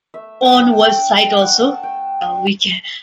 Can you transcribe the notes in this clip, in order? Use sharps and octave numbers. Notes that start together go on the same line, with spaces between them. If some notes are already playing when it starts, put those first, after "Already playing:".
A3 E5
G5
D4
A5
G5
D4 G5
A5
G5
A3 F#5
A5
A3 G5
D4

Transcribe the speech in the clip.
own website also. Uh, we can,